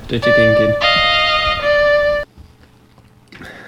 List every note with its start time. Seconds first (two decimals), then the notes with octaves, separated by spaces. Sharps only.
0.22 D5
0.81 D#5 F5
1.62 D5